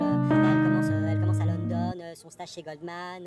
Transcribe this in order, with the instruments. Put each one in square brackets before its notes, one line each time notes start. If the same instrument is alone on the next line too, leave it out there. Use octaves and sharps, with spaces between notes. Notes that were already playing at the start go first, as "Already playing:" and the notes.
Already playing: [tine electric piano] F#3 A#3 [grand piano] D4
[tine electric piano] C3
[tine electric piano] G#3 [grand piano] D#4
[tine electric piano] D#3
G#3
G#2
G#2
G#2
F3
A#3